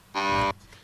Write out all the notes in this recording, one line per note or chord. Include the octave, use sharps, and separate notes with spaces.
G2